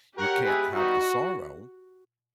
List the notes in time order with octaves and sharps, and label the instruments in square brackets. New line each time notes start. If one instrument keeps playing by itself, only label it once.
[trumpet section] F#4 A#4 C#5 F#5 [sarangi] G4
[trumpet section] G#3 B3 E4 G#4 B4
[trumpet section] G3 B3 D#4 [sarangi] F#4